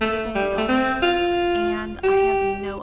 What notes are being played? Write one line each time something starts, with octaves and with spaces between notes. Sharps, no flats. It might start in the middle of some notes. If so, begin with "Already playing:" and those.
A3
G3
A3
C4
F4
G4